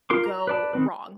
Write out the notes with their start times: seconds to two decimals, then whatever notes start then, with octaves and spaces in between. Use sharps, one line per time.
0.10 F4 A#4 C6 D6
0.26 A#5
0.47 B4 D5 A5
0.73 D#3 C4 B4